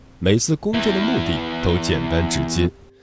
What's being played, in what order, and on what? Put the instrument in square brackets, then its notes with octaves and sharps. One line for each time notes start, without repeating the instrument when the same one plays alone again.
[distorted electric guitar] E2 E3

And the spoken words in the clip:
每次工作的目的都简单直接，